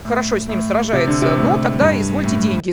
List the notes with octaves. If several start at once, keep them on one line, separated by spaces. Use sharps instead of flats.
A2
A2
C3
D3
C3
A2
G2
A2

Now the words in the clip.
хорошо с ним сражается, ну, тогда извольте деньги